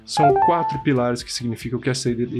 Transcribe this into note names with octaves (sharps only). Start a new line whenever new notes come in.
G#5
F5
G4
G5
A5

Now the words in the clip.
São quatro pilares que significam o que é ser